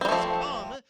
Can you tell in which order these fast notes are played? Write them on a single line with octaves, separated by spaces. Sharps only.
C4 G3 A3 F3